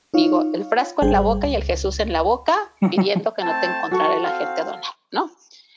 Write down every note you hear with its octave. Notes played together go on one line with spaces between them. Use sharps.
D#4 F4 C#5 F5
G#1 G3 G#4 C5 G5
C#2
A3 C4 A5
F#4 A4 C#6
C4 F5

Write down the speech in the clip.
Digo, el frasco en la boca y el Jesús en la boca, pidiendo que no te encontrara el agente aduanal, ¿no?